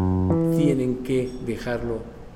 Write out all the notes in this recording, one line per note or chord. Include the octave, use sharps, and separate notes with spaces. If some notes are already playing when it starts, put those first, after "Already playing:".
Already playing: F#2
E3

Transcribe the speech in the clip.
tienen que dejarlo